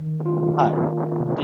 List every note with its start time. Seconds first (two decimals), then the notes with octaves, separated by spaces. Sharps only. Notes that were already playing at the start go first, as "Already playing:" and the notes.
Already playing: D#3
0.26 F4
0.72 A#3
1.20 C3